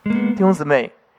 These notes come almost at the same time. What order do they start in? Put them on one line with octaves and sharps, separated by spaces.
G#3 A#3 B3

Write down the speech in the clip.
弟兄姊妹。